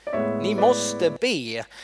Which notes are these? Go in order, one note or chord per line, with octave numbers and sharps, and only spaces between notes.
D5
A2 G#3 B3 C#5 E5
B4 D5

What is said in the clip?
Ni måste be,